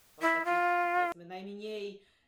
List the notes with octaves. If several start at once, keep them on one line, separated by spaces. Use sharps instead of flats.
E4
F4